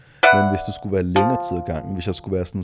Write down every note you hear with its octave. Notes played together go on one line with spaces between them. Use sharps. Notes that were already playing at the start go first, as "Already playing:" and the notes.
B4 D5 E5 F#5
F3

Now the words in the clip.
Men hvis det skulle være længere tid ad gangen, hvis jeg skulle være sådan en